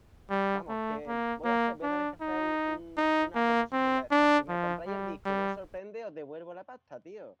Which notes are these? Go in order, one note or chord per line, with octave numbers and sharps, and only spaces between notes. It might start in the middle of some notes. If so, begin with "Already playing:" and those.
G3
A3
A#3
A#3
D4
D#4
D#4
A#3
C4
D4
F3
G3
G3